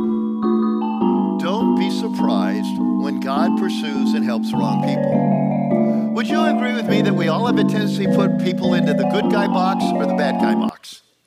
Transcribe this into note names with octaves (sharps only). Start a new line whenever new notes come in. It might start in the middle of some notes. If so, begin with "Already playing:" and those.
Already playing: A3 D4 F4 B5 C#6
A3 D4 F4 C#6 D#6
C#6 D#6
G5 A5
G3 B3 D4 F4 G#5 A#5
G3 B3 D4 F4 G#5 A#5
G3 B3 D#4 G#5 A#5
G3 B3 D#4
A3 C4 D#4 G5 A5
A3 C4 D#4
D3 G3 A#3 C#4 G5 A5
F#5 G#5
C5 D5
B4 C#5
D3 G3 A#3 C#4 D#5 F5
E5 F#5
E5
D#5 F5
A3 D4 F4 D5 E5
A3 D4 F4 F5
F#5
D#5 F5
D3 G3 C4 D#4 A#4 C5
D3 G3 C4 D#4
E3 G3 B3 B4 C#5
E3 G3 B3 C5 D5
C5 D5
F#5 G#5
F#3 A#3 C#4 F4 G#5 A#5
A5 B5
G5 A5
F#5 G#5
F#3 A#3 C#4 F4 F5 G5
C#5 D#5
E5 F#5
F#5 G#5
A3 C#4 F4 G#5 A#5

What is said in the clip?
Don't be surprised when God pursues and helps the wrong people. Would you agree with me that we all have a tendency to put people into the good guy box or the bad guy box,